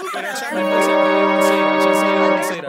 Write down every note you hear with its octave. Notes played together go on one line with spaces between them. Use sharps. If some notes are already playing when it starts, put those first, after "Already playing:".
G3 D#4 C#5